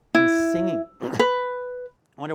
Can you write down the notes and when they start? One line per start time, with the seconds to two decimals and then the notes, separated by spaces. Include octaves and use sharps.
0.15 E4
1.19 B4